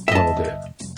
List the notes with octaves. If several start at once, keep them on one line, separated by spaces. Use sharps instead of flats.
D#5 E5 A5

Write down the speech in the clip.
なので、